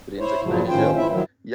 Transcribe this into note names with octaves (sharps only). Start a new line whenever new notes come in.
E4 C5 C#5
G2 A#2 C#3 F3 F#3
A2 D#3 C#4 F4 C5 G5
E3 E4 E5
D#3 F3 F#3